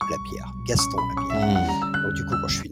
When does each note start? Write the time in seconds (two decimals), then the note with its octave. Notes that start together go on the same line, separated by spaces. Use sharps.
0.01 G3 C#6
0.20 B1
0.40 B1
0.59 A#2
0.78 C#4 C#6
0.98 B1 B5
1.17 C#4 C#6
1.30 E5
1.36 C#4
1.43 F#5
1.56 G3 F#5
1.69 A#5
1.75 D3
1.82 E6
1.94 D3 F#6
2.13 E2
2.32 G3 E6